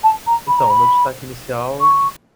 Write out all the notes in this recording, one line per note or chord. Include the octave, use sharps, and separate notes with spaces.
A5
A#5
B5
A#5
B5
C#6